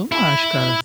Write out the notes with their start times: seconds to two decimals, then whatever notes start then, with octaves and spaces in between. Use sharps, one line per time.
0.12 E4